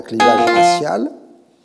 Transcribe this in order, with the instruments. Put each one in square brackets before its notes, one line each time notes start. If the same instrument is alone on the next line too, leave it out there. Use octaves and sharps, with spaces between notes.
[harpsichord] B3 [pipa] G#4
[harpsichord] A#2
[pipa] F4
[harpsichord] F3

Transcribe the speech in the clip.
clivage racial,